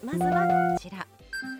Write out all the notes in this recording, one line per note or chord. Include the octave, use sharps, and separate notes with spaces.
F3
F#5
F3 F5
F3 F#5